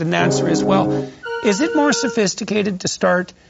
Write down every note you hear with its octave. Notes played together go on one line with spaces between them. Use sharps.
C#3 G3 C4 D#4 G#4 F#5
A#4 F6 F#6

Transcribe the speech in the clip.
And the answer is, well, is it more sophisticated to start